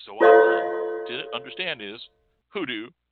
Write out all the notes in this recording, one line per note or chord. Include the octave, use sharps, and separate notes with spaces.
F4 A4 C#5 D#5 F5 C6